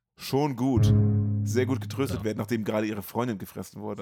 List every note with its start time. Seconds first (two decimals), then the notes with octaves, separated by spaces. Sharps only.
0.76 G#2 C#3